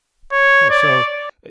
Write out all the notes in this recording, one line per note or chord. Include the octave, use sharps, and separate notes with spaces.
C#5
D5